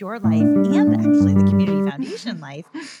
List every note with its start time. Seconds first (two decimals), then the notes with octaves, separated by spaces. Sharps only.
0.24 A2
0.40 D4
0.56 G3
0.71 D4
0.87 A2
1.04 D4
1.20 G2
1.36 G3
1.52 G3
1.67 G3